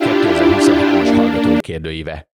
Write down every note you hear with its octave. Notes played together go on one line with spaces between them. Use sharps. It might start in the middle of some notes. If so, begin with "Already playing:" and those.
Already playing: D4 E4 F4 G4
D4 F4
A#3 D4